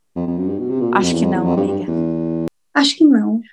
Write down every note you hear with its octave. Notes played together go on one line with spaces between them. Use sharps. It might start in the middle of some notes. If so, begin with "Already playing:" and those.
F2
F2
F#2
G2
B2
C3
A#2
B2
F2
E2
F2
E2
F2
G2
G2
E2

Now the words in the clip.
Acho que não, amiga. Acho que não.